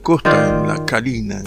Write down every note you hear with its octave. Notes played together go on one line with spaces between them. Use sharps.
D#3 F4 C5 D5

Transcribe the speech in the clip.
costa en la calina